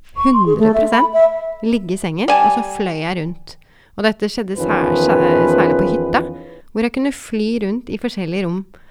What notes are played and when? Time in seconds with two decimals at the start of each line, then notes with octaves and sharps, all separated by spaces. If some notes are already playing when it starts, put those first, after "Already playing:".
0.17 C#6
0.33 C6
0.46 G#4
0.59 A3
0.74 E5
0.92 B5
1.13 E5
2.28 G3 G#5 A5
4.57 E2 D#3 F3 C#4 B4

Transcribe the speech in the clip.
100% ligge i sengen, og så fløy jeg rundt. Og dette skjedde sær, sær, særlig på hytta, hvor jeg kunne fly rundt i forskjellige rom.